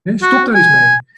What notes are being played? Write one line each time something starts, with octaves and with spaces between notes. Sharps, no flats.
F#4
G#5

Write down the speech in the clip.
Hè? Stop daar eens mee.